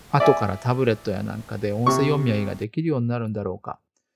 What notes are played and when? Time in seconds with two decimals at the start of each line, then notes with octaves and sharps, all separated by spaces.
0.20 D5 E5 G#5
1.87 C3 C#6